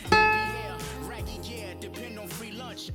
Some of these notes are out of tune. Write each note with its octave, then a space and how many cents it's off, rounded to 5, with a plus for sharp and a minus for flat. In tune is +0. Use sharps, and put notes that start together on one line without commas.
A4 -35